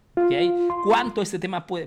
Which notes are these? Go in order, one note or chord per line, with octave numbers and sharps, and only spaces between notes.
F4
C6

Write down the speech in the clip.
¿Ok? ¿Cuánto este tema puede?